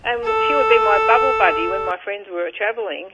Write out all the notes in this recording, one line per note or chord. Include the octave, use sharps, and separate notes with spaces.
A4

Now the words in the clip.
and she would be my bubble buddy when my friends were travelling.